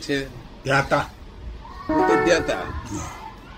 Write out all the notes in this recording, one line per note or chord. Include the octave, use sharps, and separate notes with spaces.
D#4
F#4
A4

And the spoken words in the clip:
છે? ધ્યાતા. પોતે ધ્યાતા.